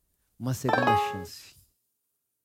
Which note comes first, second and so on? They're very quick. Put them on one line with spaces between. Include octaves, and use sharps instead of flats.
A4 G5 C#5 G#5 G#4